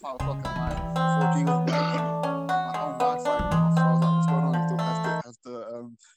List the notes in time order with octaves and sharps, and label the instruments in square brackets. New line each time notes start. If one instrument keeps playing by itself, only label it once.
[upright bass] C#3 [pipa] G#3
[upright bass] F3 [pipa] E4
[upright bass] E3
[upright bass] D#3 [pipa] G3
[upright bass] E3
[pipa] C4
F#3
B3
D4
A3
C#4
F#4
G#3
B3
D4
[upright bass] F3
[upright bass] E3 [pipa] G#3
[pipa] C4
F4
D3
F3
A3
D#3